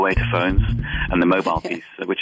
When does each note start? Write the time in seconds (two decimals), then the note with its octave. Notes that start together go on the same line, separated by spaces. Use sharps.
0.17 A#2
0.50 G2
0.57 A2
0.69 A#2
0.79 D3
0.94 G3
1.01 F3
1.08 E3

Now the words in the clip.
way to phones and the mobile piece, which